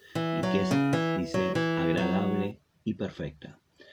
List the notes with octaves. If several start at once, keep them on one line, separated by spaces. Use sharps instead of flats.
E3
F#3
C#3
E3
F#3
E3
F#3